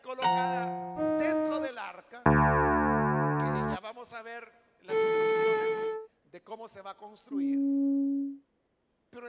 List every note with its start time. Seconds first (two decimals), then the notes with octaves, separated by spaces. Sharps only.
0.22 F3 F#5 A#5
0.97 D#4
2.26 D2
4.91 A4
7.32 C#4